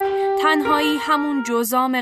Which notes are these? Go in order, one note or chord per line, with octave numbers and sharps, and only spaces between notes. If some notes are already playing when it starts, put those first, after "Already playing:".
Already playing: G4
A#4